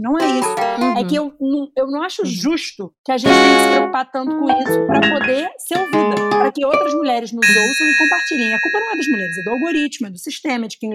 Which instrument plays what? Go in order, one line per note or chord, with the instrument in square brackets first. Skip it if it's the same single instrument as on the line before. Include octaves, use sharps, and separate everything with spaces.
[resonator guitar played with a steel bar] C4 G4 [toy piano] F#4
[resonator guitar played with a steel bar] F#3 [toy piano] A4 A5 B5
[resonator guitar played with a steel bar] G3 A#3 [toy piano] F5 G5
[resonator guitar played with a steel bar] F4
[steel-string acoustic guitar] G#3 C#4 F4 [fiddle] F#4
[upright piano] D#4
G5
E3 A4 A6
A1 G#3
G#6 A#6 E7 F7
G#6 D#7
[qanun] D5
G#3
D5
G#4
[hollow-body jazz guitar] D5
[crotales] G#6 A#6 D#7 E7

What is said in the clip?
Não é isso. Uhum. É que eu não, eu não acho uhum. justo que a gente tenha que se preocupar tanto com isso para poder ser ouvida, para que outras mulheres nos uhum. ouçam e compartilhem. A culpa não é das mulheres, é do algoritmo, é do sistema, é de quem